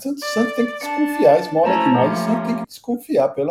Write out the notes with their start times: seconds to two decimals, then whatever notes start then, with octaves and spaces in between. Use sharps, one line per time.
0.21 D5
0.81 D4 A5 C#7
1.64 A3 C#4 E4 C5 A5 A#5
1.95 F3 A3 A#3 C#4 G4